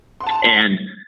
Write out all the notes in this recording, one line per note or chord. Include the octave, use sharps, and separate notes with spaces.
F#5 A5 C6